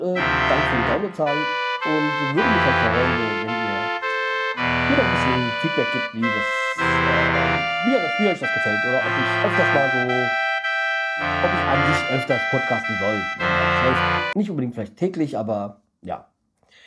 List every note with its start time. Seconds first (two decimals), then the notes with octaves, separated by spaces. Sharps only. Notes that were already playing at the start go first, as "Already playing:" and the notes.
0.15 D2 C3 F3 E5 G5
1.26 B4 D5
1.81 A4 C5
2.37 F2 E3 G4 B4
2.92 F4 A4
3.47 F4 A4
4.01 A4 C5
4.56 E2 B2 B4 D5
6.22 C5 E5
6.77 E2 C3 E3 C5 E5
7.32 D5 F5
8.43 E5 G5
8.98 A2 F3
9.53 E5 G5
10.08 E5 G5
10.63 E5 G5
11.19 F2 D3 F3
11.74 D5 F5
12.29 E5 G5
12.84 E5 G5
13.39 F2 D3 F3 C5 E5
13.95 B4 D5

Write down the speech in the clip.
Äh, danke für die Downloadzahlen und würde mich halt freuen, wenn ihr mir noch ein bisschen Feedback gibt, wie das, äh, wie, das, wie euch das gefällt oder ob ich öfters mal so, ob ich an sich öfters podcasten soll, wenn alles läuft. Nicht unbedingt vielleicht täglich, aber ja,